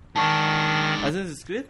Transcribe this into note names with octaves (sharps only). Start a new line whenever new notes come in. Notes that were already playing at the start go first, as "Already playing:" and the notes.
G#2 D#3 D4 A5 C#6